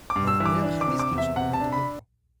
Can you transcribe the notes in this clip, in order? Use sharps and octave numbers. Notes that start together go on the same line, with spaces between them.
D6
G2
E6
E3
D6
D4
D6
C3
D6
E2
E5
C3 F#5
A5
D4
B5